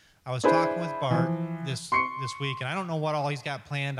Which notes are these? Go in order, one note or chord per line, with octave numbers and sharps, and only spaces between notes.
D4 E4 G#4 B4 C5
E3 F3
C6 C#6 C7 C#7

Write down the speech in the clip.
I was talking with Bart this this week, and I don't know what all he's got planned.